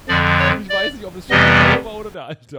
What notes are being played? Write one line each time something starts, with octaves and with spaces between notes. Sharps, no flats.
F2 D3 F3 D5
C#5
D5
F2 C3 E3 G3 B3 D#5